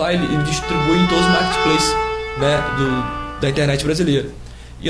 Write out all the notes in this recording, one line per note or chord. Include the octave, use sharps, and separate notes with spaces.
F#4
A4
F#4
A4
A4
B3
D4